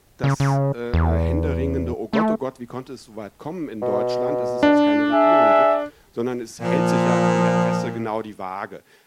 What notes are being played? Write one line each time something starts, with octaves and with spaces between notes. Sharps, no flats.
C#3
C#3
E2
A3
B2
D4
G#4 E5
A#2 F3